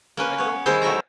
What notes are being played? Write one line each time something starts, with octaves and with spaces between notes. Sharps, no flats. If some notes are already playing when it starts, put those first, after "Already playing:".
A#3 C#4 B4
B3 C#5
D#3 G3 G#3 E4 C5
F#3 A3 E5 A#5